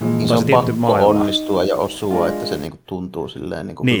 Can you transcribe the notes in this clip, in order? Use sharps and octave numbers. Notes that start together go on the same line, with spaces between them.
A#2 E3 F3 G#3
D#4
G#3 D4 F4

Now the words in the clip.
niin tai se, se tietty maailma. onnistua ja osua, että se niin kuin tuntuu silleen niin kuin niin.